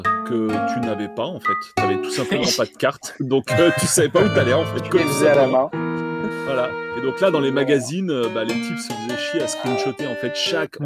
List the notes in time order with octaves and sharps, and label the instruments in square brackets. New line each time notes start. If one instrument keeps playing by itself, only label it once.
[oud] A3 [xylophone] D#6 G#6 A#6
[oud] A#3 C#4
G#4
[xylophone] D#6 B6
[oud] F#4
[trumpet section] C5 [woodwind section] D#5 G5
[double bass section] E2 G#2 D#3 [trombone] A3 [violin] D5 [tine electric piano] F#6
[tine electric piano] C5
[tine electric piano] B2 [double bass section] D3 G3 [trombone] D#4 [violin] A#5 D6
[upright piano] E3 B3 [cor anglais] A#4
[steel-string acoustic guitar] F#3
A#3
G#4
D4
D#4
G4
D4
G3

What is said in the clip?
que tu n'avais pas en fait. Tu avais tout simplement pas de carte, donc euh, tu savais pas où t'allais en fait. Tu comme les faisais à la simplement. main. Voilà. Et donc là, dans les magazines, euh, bah, les types se faisaient chier à screenshotter en fait chaque Mm.